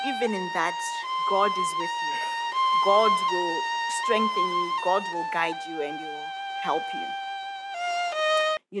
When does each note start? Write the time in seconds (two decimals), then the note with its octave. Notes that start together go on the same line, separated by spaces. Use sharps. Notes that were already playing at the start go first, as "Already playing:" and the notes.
Already playing: G5
0.30 A#5
1.05 C6
1.80 A#5
2.54 C6
3.28 A#5
4.03 C6
4.77 A#5
5.15 A5
5.52 G5
7.74 F5
8.12 D#5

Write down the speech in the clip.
even in that, God is with you. God will strengthen you, God will guide you, and He will help you. You